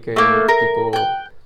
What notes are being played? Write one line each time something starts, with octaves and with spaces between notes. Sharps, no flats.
A3 A#3
A#4
G5 F#6